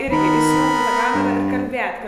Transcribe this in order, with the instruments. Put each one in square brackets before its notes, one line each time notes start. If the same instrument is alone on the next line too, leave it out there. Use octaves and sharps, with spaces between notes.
[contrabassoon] D#3 [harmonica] B3 A#4 B5
[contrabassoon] G2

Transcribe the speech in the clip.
irgi įsijungti tą kamerą ir kalbėti,